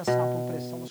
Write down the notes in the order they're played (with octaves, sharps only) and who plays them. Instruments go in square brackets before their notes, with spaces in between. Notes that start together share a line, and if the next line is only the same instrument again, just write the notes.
[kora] B2